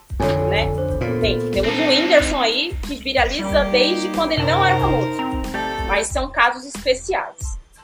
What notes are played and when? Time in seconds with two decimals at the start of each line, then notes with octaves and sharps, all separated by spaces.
0.20 F2 D3 A4 C#5 G#5
0.78 D4 C5
1.01 A#2 B3 A4
1.65 C4 D4 D#4 A5
3.39 G3 A#3 G4 D5
3.71 D#4
4.37 F#2 C3 A#4 C5 A5
5.19 C4 A#5
5.54 A3 G4 A4 D5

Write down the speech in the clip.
Né? Tem. Temos o Whindersson aí que viraliza desde quando ele não era famoso. Mas são casos especiais.